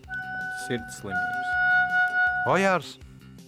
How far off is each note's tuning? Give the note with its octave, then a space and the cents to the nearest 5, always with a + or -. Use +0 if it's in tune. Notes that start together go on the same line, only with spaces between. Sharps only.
F#5 +15
F#5 -25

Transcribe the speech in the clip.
Sirds slimības. Ojārs.